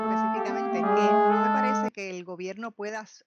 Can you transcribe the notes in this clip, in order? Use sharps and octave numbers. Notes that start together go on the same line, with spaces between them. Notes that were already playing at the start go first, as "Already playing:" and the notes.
Already playing: A3 A4
A#3 G4
C4
A#3
A3
G3 G#4
G#3
A3
G#3
A4